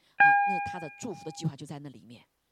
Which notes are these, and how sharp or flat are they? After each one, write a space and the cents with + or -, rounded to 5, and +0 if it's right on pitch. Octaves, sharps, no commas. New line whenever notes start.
G#5 -45